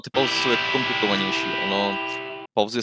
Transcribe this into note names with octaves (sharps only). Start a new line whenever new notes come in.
E4 G4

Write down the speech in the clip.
ty pauzy jsou jako komplikovanější, ono pauzy